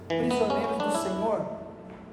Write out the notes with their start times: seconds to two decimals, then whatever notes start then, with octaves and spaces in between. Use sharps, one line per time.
0.10 E3
0.31 B3
0.50 C#4
0.64 C#4
0.80 D4
0.94 E4